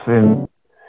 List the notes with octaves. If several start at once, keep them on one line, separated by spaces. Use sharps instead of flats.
C#3 F#3 A3 B3 D4